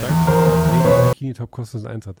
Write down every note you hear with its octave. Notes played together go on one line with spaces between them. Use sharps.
E2
E2 A#4 C5
E2
E2
C5
B2 B4 C#5